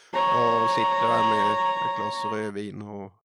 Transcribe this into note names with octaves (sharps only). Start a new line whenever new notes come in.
C#5 A#5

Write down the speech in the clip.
Och sitter där med ett glas rödvin och...